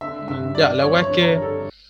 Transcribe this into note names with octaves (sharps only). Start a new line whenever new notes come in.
D3 E5
G2 E5
G2 D5
F3 C#5
C#5
D3
A#4
G2
A4